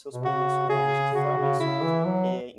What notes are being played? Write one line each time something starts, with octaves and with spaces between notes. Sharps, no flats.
B2
C#3 F#4
C#3 G#4
C#3 F#4
C#3
C#3 E4
E3
F#3